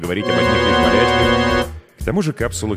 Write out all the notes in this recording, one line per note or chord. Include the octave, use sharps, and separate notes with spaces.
A#2 B3 F#4 C5 C#5 C6